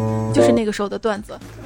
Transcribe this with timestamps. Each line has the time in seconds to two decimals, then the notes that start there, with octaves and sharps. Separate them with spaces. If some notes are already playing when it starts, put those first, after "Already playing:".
Already playing: A2
0.38 C#4 F4 A#4 D5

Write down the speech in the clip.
就是那个时候的段子，